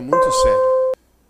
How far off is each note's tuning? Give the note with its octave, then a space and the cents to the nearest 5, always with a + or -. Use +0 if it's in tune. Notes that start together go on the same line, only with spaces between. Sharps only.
C5 -15